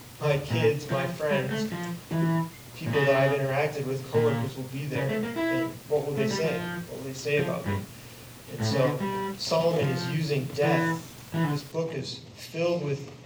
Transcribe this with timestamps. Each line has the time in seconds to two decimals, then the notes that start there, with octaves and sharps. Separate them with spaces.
0.50 A#2
0.90 F3
1.31 G3
1.51 A3
1.72 F3
2.12 E3
2.86 A#2
2.93 C#3
4.15 A#2
4.95 C#3
5.09 A3
5.23 A#3
5.36 E4
6.17 A3
6.31 G3
6.44 F3
7.39 F3
7.66 G2
8.60 A2
8.71 C#3
8.81 D3
9.01 G3
9.82 F3
10.63 E3
11.34 E3
11.44 D3